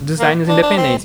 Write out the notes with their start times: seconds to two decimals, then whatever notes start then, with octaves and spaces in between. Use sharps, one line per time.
0.20 A#3
0.48 D4
0.63 D4
0.77 C4